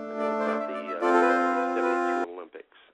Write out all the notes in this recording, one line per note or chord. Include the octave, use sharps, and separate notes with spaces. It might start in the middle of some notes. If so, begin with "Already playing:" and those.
Already playing: A3 D4
D5
C5
D5
E5
D5
E5
C4 F4 A4 D5
A4
B4
C5
B4
B4